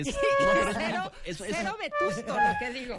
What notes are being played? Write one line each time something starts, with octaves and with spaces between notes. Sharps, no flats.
C#5
D5
G#5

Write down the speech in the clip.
es- no, pero es muy cero, impo- es- es- cero vetusto lo que digo.